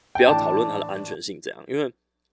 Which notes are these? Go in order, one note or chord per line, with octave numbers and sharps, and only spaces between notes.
G5
A2 E3 A3 D4 A5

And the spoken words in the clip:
不要讨论它的安全性怎样，因为